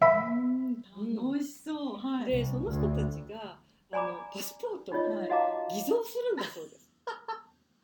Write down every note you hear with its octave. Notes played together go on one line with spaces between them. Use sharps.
E5 B5
C2
D2
D5 G#5 A#5 B5 D6
D#4 F4 C#5 D#5
F#4 D#5 F5 A5 A#5 D6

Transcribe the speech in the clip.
う、ん。楽しそう、はい。でその人たちがあのパスポートをはい。偽造するんだそうです。